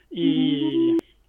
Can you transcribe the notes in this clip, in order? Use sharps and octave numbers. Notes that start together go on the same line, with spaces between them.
C#4
C4
C#4
D#4
E4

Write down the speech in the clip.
i